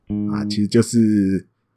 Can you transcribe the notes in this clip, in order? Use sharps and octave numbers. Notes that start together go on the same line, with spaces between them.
G#2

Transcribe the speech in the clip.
啊，其实就是